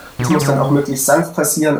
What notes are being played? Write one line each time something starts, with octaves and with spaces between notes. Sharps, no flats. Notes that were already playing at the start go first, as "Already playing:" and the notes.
B2
F#3
C#3